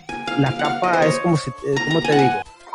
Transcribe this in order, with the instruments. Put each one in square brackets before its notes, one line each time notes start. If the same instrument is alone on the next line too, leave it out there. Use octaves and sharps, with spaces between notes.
[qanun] G#5
F5
F5
F#5
F5
D#5
C5
C#5
A#5
A#5
G#5
F#5
G#5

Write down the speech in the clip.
La capa es como si, eh, ¿cómo te digo?